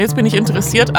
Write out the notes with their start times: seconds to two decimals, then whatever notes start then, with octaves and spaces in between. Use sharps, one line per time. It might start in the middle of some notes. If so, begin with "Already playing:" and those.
Already playing: B1 B2
0.08 D3
0.20 D3
0.32 D#3
0.44 D3 E3
0.56 C#2 C3 D#3
0.80 D3